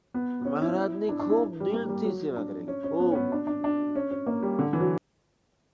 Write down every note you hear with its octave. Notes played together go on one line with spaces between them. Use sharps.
B3
B3
C#4
E4
D4
D4
E4
G3
A#3
G3
F#3
D4
C#4
C#4
B3
C#4
B3
D4
D4
D4
C#4
C#4
A#3
G3
D3
E3
F#3